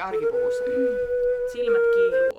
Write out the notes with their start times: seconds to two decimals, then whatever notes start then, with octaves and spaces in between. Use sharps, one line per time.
0.12 A4
0.22 A#4
0.32 B4
1.66 A#4
2.11 C5